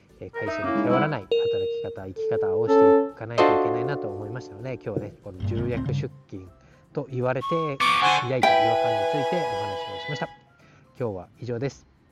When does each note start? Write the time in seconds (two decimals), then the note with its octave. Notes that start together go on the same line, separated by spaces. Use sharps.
0.35 A#4
0.48 D#4 E5
0.64 A#3 C#4 E4
0.75 G#3 D#4
0.89 G3 E4 C5 F#5
1.31 A#4
2.17 A4
2.68 C#4 A4
3.38 D4 F4 F#4 A4 C5 D#5
5.40 G1 G2 A#2
5.55 A#1 D#2 G#2 C3
5.72 D#1 C#2 A2 C4
5.86 G2 C#3
7.41 C#6
7.81 F3 B3 C#6 D6
8.02 D3 D4 C5 F#5 G#5
8.43 E4 B4 G5 G#5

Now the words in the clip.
会社に頼らない働き方生き方をしていかないといけないなと思いましたので今日はねこの重役出勤と言われて抱いた違和感についてお話をしました。今日は以上です。